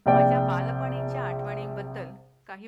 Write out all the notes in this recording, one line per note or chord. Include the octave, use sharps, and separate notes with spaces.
A#1 C3 D5 G5